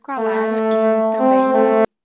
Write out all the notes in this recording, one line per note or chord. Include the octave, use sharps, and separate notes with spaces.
A3
C4
A3